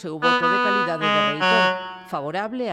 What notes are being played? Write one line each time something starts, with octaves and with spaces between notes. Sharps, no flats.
B3
B3
G#3
F#3